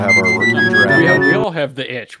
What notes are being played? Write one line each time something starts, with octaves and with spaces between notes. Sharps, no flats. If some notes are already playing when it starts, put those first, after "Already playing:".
Already playing: A2
C7
F#3
C7
A#2 B6
G#6
F#3
G#6
C#3 A6
A#6
F#3
A6